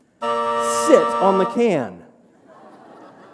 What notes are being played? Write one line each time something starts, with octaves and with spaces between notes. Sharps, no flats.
A#3 D5 A#5 E6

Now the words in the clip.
sit on the can.